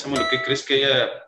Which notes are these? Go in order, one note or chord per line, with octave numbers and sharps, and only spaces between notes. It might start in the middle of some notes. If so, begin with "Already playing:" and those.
E5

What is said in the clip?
Samuel? ¿Qué crees que haya